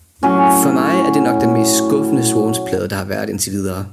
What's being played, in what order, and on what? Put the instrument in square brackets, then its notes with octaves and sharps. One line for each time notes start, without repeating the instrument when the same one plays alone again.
[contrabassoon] A2 [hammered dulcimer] F#3 C#4